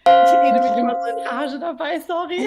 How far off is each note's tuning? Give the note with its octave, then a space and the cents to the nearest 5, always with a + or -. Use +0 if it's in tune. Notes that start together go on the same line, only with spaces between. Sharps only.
C#4 +0 C5 -5 F5 +0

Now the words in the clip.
Ich rede mich immer so in Rage dabei, sorry.